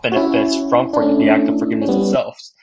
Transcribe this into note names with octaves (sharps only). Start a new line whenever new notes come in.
F#4
C#4 E4
D4
A3 C#4
C#4
G3 B3